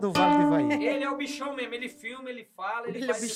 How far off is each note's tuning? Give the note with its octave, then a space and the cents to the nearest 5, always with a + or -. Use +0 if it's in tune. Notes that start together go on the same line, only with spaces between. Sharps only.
D4 +0 D#5 -30